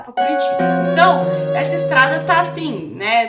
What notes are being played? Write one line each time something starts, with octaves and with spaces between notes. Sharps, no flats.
C#4 C#5 F#5
F3 C4 F#4
D#3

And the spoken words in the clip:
para Curitiba. Então, essa estrada tá assim, né?